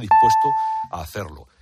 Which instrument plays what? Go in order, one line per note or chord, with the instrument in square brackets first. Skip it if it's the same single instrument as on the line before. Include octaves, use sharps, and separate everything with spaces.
[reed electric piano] A5